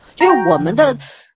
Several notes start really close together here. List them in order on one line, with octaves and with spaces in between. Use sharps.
A#5 F#4 G5